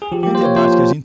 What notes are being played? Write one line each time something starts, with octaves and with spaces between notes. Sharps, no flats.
G#4
F3 G4
A#3 G4
C5
A#3 C#5
F3 C5
F3